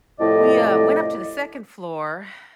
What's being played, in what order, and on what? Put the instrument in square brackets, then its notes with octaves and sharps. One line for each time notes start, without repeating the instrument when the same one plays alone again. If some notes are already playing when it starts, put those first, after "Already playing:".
[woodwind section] C2 F2 A2 D5 D#5